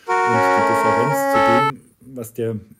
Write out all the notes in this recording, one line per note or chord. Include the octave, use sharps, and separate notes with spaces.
F#4 A#4
C#4
A3
C#4
C#4
A4